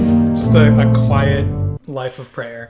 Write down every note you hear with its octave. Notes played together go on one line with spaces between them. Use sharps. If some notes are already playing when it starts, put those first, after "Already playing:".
Already playing: F#2 D#3 G3 A#3
A#1 A#2 A3 C4
G1 F#2 D3